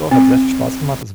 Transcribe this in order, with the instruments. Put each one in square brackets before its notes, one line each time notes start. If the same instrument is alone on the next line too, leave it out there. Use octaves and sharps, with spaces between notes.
[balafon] C4